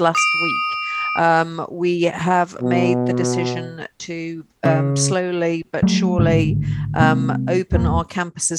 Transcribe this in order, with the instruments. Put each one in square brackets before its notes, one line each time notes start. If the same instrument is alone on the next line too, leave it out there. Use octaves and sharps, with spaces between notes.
[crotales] D#6 D7
[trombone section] B2
[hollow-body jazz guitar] C#3
[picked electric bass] F#3 G3 A3
G#1 A2 D3 G#3
C3 G#3 A#3 C4
D#1 F2 A#2 A#3